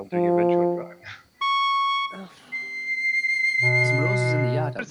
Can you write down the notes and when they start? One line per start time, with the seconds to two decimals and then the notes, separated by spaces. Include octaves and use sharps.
0.13 F3
1.41 C#6
2.52 C7
3.61 B2